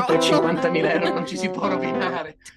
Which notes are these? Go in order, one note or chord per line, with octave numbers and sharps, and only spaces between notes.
E3 C4
B3
C4
G3
C4
F#3
C3 D4
C4
B3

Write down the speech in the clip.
oltre 50.000 euro non ci si può rovinare.